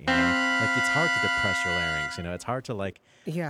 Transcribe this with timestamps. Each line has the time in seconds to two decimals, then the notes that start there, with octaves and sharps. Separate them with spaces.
0.08 C4 F5 B5 F#6